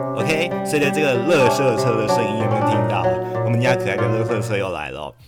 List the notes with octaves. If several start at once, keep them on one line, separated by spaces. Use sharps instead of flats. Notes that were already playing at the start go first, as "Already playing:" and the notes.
Already playing: C3 C#4
G3
G3
G3
G3
D4
C3 C#4
C3
F#3 D4
A#2 C4
C#4
D4
A#2 D#4
F#3
A#2
F#3
A#2 F4
A#2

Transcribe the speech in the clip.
OK，随着这个垃圾车的声音有没有听到？我们家可爱的垃圾车又来了。